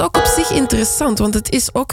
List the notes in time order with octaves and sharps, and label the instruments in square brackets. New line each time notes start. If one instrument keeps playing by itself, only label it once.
[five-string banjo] G#4 B4 [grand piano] A#4 F#5